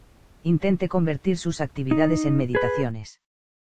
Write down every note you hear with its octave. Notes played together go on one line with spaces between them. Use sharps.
D#4
G#4 B4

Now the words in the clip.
Intente convertir sus actividades en meditaciones.